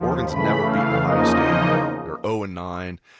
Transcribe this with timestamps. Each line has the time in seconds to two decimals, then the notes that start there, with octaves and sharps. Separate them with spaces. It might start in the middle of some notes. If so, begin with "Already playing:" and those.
Already playing: D#2 F3
0.26 C#3 E3 A3 B5
0.64 F5
1.02 E2 C#3 F3 A#3 D#4 D#5